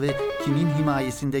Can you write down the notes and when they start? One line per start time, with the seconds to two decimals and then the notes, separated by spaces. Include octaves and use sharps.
0.09 C#5
0.19 G#4
0.30 C#5
0.40 E4
0.51 D4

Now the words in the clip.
ve kimin himayesinde